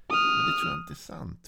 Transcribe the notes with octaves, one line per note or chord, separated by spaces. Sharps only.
D#6 F6